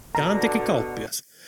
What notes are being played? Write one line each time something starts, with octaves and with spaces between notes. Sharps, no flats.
B2 D3 A#5